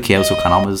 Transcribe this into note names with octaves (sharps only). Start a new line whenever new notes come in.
D#5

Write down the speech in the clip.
que é o seu canal, mas